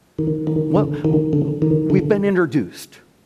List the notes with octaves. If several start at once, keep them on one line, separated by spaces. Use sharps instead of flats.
D#3
D#3
D3
D#3
D3
D#3
D3